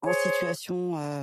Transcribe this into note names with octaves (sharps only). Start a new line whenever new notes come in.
G#4 C5 C#5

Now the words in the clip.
en situation